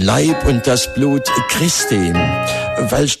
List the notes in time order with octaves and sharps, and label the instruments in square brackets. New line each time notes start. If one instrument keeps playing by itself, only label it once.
[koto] C#4 F#4 [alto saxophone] C5
[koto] E5 [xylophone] B5 C#6 [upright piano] G#6 A#6 F7
[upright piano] G#4 [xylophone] G5 G#6
[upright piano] B1 F#2 [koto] G#4 [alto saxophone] D#5 [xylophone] A#6 F7